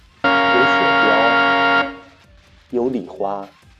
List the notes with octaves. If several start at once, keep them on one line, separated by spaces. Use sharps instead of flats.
C#4 A#4 F5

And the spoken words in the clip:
有雪雕，有礼花，